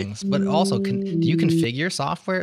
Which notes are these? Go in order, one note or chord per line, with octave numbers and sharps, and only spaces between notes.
G3
E3